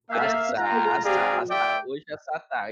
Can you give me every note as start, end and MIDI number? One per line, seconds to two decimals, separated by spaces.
0.10 0.51 58
0.10 0.51 76
0.10 0.51 77
0.58 0.99 65
0.58 0.99 82
1.04 1.39 60
1.04 1.39 68
1.04 1.39 74
1.04 1.39 77
1.04 1.39 79
1.04 1.39 82
1.50 1.77 57
1.50 1.77 65
1.50 1.77 74
1.50 1.77 76
1.50 1.77 79
1.50 1.77 86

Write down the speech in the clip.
Os Assar, produtos, assar, Liminha. assar. Hoje a Sá tá.